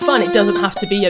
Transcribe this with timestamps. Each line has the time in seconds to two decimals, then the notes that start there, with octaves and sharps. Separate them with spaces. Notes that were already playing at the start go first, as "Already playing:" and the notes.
0.02 F4
0.77 F#5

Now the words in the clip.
fun, it doesn't have to be yeah,